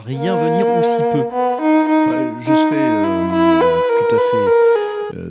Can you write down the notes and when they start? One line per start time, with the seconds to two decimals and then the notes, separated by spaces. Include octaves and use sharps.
0.18 A#3
1.32 B3
1.61 D#4
1.89 D#4
2.47 D#4
2.75 D#4
3.04 E4
3.33 E4
3.61 B4
3.89 A#4
4.18 B4
4.47 A#4
4.76 G#4